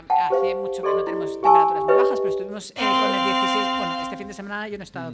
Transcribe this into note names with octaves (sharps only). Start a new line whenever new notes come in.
F#5 G5 A5
G4 C5 F5
G4 A4 D5 D#5 C6
E4
G4 F5 G#5 A5 C#6 E6
G4 B4 C#5 D#5 E5
C4 F5